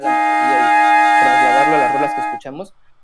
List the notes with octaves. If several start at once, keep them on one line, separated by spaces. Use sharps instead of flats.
D#4 F5 G#5